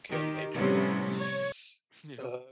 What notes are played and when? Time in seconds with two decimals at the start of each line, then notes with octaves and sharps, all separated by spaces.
0.11 D#3 G4
0.55 A2 C3 F3 G3 B3 C#4
1.17 C#5